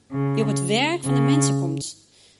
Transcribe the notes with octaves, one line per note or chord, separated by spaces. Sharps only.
C#3
C#3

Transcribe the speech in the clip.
die op het werk van de mensen komt.